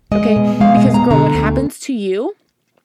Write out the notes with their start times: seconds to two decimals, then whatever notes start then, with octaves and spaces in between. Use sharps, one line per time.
0.12 G#3 D#5
0.36 B2
0.60 G#3 F5
0.77 D#5
0.85 B2
0.94 A#5
1.11 D3 A#5
1.35 D2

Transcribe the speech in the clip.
Okay? Because girl, what happens to you